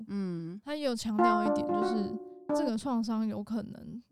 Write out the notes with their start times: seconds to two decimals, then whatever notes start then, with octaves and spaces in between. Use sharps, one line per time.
1.19 F4
1.46 D4
1.69 F4
1.82 F#4
2.49 D4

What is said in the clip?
嗯，他也有强调一点，就是这个创伤有可能。